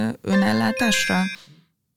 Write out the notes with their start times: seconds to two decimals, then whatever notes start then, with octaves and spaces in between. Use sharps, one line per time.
0.33 C5 A6
0.77 G#6 D#7
0.94 G6 C7 D7